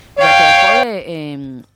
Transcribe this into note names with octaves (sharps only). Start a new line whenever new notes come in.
C#5 F5 G5